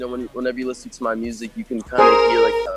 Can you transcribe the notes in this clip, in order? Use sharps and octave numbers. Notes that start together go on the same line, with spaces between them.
G#4 A#4 C5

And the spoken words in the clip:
know, when, whenever you listen to my music, you can kind of hear like the